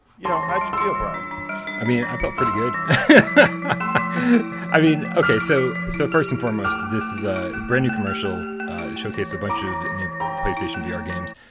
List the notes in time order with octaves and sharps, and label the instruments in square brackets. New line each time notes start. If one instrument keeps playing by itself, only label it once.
[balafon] E3 [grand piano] A5 C6
[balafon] E3
[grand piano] A5 C6
[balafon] G3
[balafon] F4 [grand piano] C6 E6
[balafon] E3
D4
D4
G3
D4
D4
E3
F4
[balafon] G3 [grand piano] C6 E6
[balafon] D4
E3
G3
E4
F3
E4
F3
[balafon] A3 [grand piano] C6 E6
[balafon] F3
A3
E4
F3
F3
A3
F3
[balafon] F3 [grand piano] D6 F6
[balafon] E4
F3
F3
E4
G4
E4
E4
[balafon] A3 [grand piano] D6 F6
[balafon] A3
A3
E4
E4
A3
A3
A3
G4
A3
G4
A3
E4
A3
E3
E3
[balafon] E4 [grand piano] A#5 D6
[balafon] E3
E3
E3
[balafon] E3 [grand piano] G5 A#5
[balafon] E3
E4
A3
E3
E3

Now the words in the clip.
you know, how'd you feel, Brian? I mean, I felt pretty good. I mean, okay, so so first and foremost, this is a brand new commercial. Uh, showcased a bunch of new PlayStation VR games.